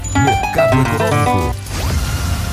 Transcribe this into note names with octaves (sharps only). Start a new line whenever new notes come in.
C#4
G5
G#5
E5
C3
A#2
A3
D3
B3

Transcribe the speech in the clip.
Mercado econômico.